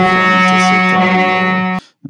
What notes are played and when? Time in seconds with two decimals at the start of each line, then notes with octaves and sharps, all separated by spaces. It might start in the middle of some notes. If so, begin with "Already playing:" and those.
Already playing: F#3
0.98 F#3